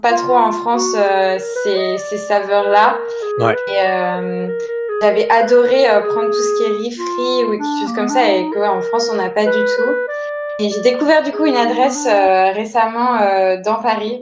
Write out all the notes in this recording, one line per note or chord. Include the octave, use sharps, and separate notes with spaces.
F4
F#4
G#4
A#4
B4
D#5
D5
B4
A#4
G#4
B4
D5
A#4
A#4
A#4
G#4
A#4
B4
A#4
G#4
F4
D4
A#3
B3
D4
D#4
A#4
B4
B4
D5
D5
G#4
D#4
B3
D4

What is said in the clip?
pas trop en France ces, ces saveurs-là. Ouais. Et j'avais adoré prendre tout ce qui est riz frit ou quelque chose comme ça, et que en France, on n'a pas du tout. Et j'ai découvert du coup une adresse euh, récemment euh, dans Paris.